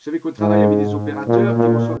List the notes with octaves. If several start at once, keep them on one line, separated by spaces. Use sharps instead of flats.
G#2
A#2
A#2